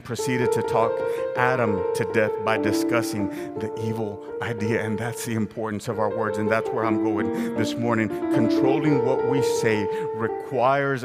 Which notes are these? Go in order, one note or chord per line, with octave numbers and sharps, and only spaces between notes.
A4
A#4
A4
A#4
C5
A#4
C5
A#4
A#4
A4
A#4
A#4
A4
G4
D4
E4
D4
F4
A4
A#4
A#4
A#4
A#4
A4
A#4
C5
A4
A4
G4
E4
A#3
A#3
D4
F4
E4
D4
E4
A4
G4
A#4
A4
A#4
A#4
A4
A4
G4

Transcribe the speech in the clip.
proceeded to talk Adam to death by discussing the evil idea. And that's the importance of our words. And that's where I'm going this morning. Controlling what we say requires